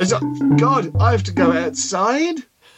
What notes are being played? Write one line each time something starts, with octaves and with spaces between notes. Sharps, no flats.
C3
D4
C#4
D3 D4
G2
C4 C#4